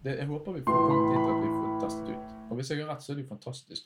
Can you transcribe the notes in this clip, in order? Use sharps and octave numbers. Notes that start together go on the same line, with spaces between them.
A2 E3 C6
B5
B5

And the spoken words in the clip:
Det, jeg håper vi får kommet dit at vi får testet ut. Og Hvis jeg har rett, så er det jo fantastisk.